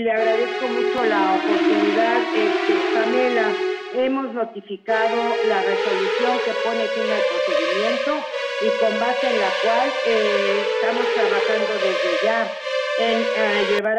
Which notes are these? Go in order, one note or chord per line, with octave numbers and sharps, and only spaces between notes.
F#4 G#4
D#4 F4
E4 F#4
F4 G4
F#4 G#4
G#4 A#4
A4 B4
B4 C#5
C5 D5
C#5 D#5
B4 C#5
B4 C#5
C5 D5
B4 C#5
A4 B4
G#4 A#4
C5 D5
C#5 D#5
C5 D5
B4 C#5
A#4 C5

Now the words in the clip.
le agradezco mucho la oportunidad, este, Pamela, hemos notificado la resolución que pone fin al procedimiento y con base en la cual eh, estamos trabajando desde ya en eh, llevar